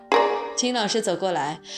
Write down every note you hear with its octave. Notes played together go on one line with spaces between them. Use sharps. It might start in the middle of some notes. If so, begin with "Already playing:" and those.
G#4 A#4 D5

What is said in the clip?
秦老师走过来，